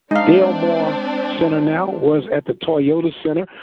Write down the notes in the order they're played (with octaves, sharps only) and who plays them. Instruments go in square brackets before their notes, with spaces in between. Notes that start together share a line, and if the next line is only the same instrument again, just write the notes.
[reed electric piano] G#3 [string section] C4 D4 C5 [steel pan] D#4 F5